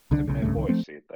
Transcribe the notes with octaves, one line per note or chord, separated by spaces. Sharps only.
C2 D3 D4
B1 C#3
C2 G2 C#3 A3
C2 D#3
F3 A3 C4